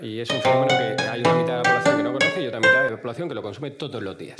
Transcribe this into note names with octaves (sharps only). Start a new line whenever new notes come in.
D#5
C3
F#5
G#5
E3
G4
D4
C#5
C5